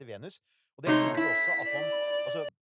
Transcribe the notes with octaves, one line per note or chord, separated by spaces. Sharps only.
C3 A3 D#4 C#5 C6
E4 B6
D5